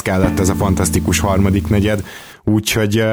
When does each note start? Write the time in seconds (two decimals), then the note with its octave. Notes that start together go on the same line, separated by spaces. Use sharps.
0.23 E2 A3 D4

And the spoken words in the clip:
kellett ez a fantasztikus harmadik negyed, úgyhogy,